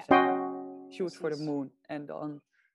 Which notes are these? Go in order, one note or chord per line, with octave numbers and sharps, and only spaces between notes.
C#4 F#4 D#5 G5 C6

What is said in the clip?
zeggen. Shoot for the moon. En dan